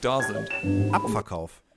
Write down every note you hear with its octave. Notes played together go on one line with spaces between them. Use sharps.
G#6
C#5
E7
G1
G#1
B5
G#4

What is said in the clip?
da sind. Abverkauf.